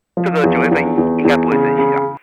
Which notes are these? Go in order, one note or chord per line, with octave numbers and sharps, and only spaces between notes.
F3
E2
E2
E2
E2
C#3
C#3